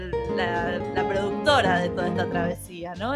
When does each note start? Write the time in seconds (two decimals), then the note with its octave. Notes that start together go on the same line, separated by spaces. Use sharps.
0.13 A#2 A#4
0.29 G#3 C#4
0.46 A#2
0.63 G#3 C#4
0.80 A#2 G#4
0.97 G#3 C#4 G#4
1.14 A#2 G#4
1.31 G#3 C#4
1.48 G#2 C5
1.64 F3 G#3 C4 A#4
1.81 G#2
1.98 F3 G#3 C4
2.15 G#2 A#4
2.32 F3 G#3 C4